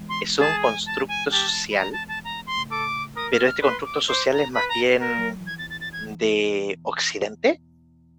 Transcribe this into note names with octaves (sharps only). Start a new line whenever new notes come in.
C6
G#4 A5
G#5
A5
G#5
G4 A5
B5
A#5
A5
A5
A#5
C6
A4 D6
A#4 D#6
F6
F6
B4 C6
D6
C5 D6
A#5
B4 B5
A#5
A#4
G#6
A6
A6
A6
G#6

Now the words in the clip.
es un constructo social, pero este constructo social es más bien de Occidente.